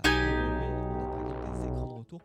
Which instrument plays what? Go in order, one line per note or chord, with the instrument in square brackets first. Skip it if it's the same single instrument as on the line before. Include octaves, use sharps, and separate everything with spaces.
[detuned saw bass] B1 [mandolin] D#4 G4 G#5